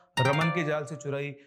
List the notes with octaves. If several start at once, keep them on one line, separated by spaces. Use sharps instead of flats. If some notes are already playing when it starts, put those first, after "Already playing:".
A#5
G5
F5
D5